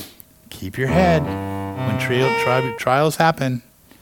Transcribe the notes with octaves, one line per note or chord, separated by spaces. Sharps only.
E2
G2
C3
A#4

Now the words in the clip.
Keep your head. When tri- tri- trials happen,